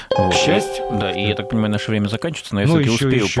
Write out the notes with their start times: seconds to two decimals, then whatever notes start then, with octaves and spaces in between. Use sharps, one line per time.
0.11 C5 G#5
0.35 G4 C5 F#5 G5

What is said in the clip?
вот. К счастью. И, да, и я так понимаю, наше время заканчивается, но я ну, все-таки успею еще